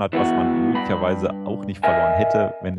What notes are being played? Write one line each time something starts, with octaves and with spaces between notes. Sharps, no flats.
E3 B3 F#4
G2 B5
A#4 D#5 E5 G#5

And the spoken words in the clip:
hat, was man möglicherweise auch nicht verloren hätte, wenn